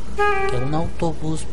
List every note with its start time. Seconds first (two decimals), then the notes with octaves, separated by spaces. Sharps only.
0.17 G#4
0.32 G4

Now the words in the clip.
que un autobús